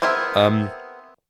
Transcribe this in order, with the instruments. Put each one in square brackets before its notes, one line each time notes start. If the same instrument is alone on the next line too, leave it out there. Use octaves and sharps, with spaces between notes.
[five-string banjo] B3 C4 G#4 A#4 E5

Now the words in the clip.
Ähm,